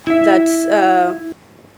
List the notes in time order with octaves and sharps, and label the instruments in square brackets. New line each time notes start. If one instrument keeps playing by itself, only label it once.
[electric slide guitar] E4 E5